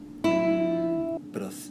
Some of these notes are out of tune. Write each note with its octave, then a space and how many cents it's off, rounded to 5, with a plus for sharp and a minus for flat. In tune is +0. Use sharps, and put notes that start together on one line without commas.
E4 +5